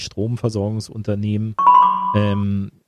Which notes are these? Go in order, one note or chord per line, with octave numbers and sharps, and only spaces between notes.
C#6
B5
C6
D6